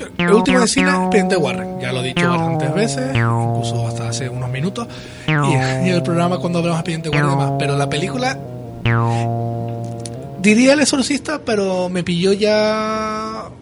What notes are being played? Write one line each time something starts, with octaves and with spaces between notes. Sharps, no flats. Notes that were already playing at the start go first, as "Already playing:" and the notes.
F3
F#3
F#3
F#3
F3
F3
E3
D#3
C#3
A#2
B2
D#3
D3
C#3
C3
C#3
F#3
E3
D3
C#3
B2
A#2
A#2
C3
C#3